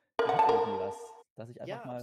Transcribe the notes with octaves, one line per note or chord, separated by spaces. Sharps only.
A#4
F#5
A5
A#4